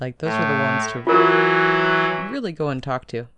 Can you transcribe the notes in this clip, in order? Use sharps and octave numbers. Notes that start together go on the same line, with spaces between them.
A2
E3 F#3 F4 A#4